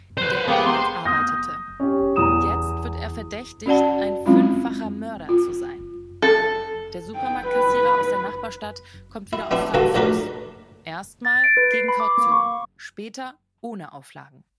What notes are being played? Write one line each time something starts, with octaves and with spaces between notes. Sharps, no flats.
B4 C5
G#3 A#3 B3 G4
C5 C6
D#6 F6 G6 A#6
C#4 G4
E2 A#5 D#6 E7
C#4 F#4 D5 F#5 A5
F#3 G#3 C4 C#4 E4 F4
F4
A4
G5
B4
E4
B3 C4 D4 E4
G2 D3 A#3 F#4 A4 A5
A#1 A3 D4 A#4 B4 B5
A6
D7
B4
C7
B5
D6
A#3
C#6